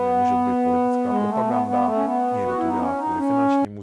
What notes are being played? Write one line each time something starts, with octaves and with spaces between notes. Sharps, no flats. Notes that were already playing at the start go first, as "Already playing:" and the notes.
Already playing: B3
G#3
A3
B3
B3
A3
C#4
B3
F#4
E4
D#4
C#4
D#4
C#4